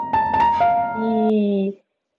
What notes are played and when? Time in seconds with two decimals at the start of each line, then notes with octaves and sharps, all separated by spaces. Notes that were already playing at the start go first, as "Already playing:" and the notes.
Already playing: A#5
0.13 A5
0.34 A5
0.40 A#5
0.60 F5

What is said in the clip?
E